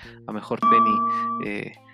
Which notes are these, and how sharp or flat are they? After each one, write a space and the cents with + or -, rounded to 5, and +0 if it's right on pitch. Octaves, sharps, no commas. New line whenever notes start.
A#3 +0 D6 -20